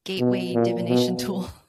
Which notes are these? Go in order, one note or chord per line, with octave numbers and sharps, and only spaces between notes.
B2
A#2
B2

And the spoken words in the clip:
gateway divination tool.